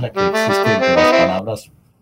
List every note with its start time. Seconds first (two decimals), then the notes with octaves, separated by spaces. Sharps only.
0.16 G3
0.33 A3
0.49 G3
0.64 A3
0.81 C4
0.97 B3 D#4
1.12 C4 E4